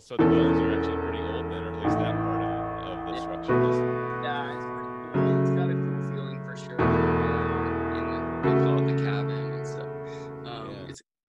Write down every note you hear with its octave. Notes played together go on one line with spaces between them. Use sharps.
E1 E2 E3 C#4 A4
A1 A2 E3
B2 A3 F#4 B4
C#3 F#3 A3
E1 E2 B2 A3 E4
C#3 A3 F#4 A4